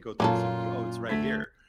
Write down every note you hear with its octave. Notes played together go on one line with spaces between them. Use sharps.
F#2 A#2 A#3 C#4 F4 A4
D2 A3 G#6 B6